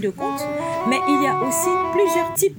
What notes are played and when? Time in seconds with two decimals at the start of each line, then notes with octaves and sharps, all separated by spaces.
0.19 C#4
0.39 D4
0.60 E4
0.81 F#4
1.01 F#4
1.21 F#4
1.42 E4
1.63 F#4
1.83 E4
2.05 E4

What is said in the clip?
de compte, mais il y a aussi plusieurs types